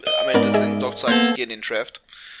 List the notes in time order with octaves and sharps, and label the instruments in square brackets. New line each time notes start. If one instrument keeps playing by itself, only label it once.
[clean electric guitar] D#5
[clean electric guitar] G#2 D5 [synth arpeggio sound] B3 C#4 A#4
[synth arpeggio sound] G#4 D#5 E5
[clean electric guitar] A#3 B3 A4 [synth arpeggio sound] C5 G6